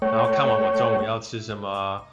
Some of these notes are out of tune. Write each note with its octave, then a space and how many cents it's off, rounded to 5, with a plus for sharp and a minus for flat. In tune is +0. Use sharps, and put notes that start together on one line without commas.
A3 +0 C#5 +0 G5 -40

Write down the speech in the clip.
然后看完我中午要吃什么？